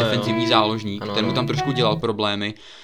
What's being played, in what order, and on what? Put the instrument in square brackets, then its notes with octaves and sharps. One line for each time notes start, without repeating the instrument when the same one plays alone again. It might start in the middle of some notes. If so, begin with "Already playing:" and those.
Already playing: [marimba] C3
[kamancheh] E4
[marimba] C#3 [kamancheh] E4
[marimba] D3
[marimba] D#3 [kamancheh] F#4
[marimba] E3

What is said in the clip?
defenzivní jo. záložník, ano, ten mu tam trošku dělal problémy